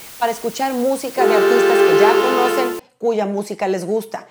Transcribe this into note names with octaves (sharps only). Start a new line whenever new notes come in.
G#3 F4 G4 A4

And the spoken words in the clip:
para escuchar música de artistas que ya conocen, cuya música les gusta.